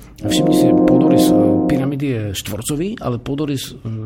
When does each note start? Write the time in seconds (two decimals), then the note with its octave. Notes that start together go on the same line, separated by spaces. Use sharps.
0.22 F3 F#3 A#3 C4 D#4 F4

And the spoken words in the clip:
a všimni si, podorys e, pyramidy je štvorcový, ale podorys e,